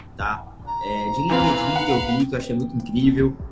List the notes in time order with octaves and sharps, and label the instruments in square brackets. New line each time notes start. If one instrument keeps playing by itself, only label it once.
[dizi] A#5
[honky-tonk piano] E3 C4 F4 [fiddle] B4 F5
[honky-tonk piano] F#5